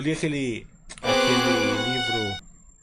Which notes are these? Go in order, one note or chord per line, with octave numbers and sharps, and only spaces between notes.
B3 C4 F#4 G#4 D6 F#6
F#5